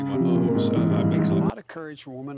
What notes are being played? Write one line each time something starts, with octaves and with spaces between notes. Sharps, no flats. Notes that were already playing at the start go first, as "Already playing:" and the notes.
Already playing: C#3
C3
F3
A#2
A#3
G#2
G#2 E3
G#2
G2
E3
G#2
G3